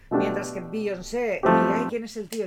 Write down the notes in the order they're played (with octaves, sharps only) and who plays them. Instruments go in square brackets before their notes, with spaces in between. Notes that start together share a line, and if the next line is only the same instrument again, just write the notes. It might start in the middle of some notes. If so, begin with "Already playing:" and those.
[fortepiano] B2 A3 D4 G4
F3 A3 C4 G4